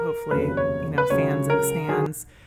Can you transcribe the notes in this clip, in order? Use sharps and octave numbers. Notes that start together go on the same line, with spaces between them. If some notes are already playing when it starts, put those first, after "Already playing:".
Already playing: A#4
F1 D#2 C#3 F#3 B4
C#5
B4
C#2 C#3 F#3 C#5
A#4
D#3 F#3 G#4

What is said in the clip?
hopefully you know fans in the stands